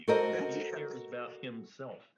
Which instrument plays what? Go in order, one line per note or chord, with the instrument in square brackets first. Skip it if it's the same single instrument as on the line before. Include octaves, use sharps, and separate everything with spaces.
[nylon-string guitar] F#4 A4 A#4 C5 D#5